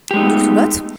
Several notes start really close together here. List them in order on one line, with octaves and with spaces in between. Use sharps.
G4 G#3 D#4 A3 B3